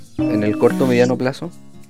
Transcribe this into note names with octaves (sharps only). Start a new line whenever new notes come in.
C3 D#4 D5 E7
F#3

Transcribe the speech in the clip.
en el corto mediano plazo?